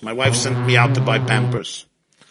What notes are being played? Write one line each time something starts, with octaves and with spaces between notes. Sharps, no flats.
A#2
B2
C#3
C3
B2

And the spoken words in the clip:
My wife sent me out to buy Pampers.